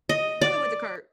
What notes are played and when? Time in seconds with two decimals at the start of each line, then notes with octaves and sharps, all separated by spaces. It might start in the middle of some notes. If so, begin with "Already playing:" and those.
0.09 D#5
0.41 D5